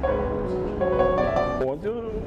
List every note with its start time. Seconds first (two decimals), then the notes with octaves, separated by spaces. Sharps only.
0.03 C#5
0.07 G#2 B4
0.26 G#2
0.45 F#3
0.62 G#2
0.81 F#3 C#5
0.92 B4
0.99 B2 C#5
1.18 B3 D5
1.27 E5
1.36 B2 D5